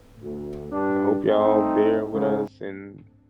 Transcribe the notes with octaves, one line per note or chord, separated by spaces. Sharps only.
D2
G2 D4
A3 C4 D#4
G#2 C#3